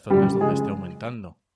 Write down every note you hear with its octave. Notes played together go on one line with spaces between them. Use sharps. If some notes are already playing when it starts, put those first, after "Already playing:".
F#2 D3 F3 G3 G4
C#3 F3 G#3 G#4